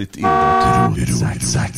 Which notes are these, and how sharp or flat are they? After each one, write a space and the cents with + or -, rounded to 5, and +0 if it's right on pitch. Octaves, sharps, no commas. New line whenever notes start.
A#3 +0 F#4 +45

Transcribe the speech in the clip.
litt irritert